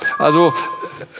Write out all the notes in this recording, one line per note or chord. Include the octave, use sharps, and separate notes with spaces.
G#6
D6
C#6
C6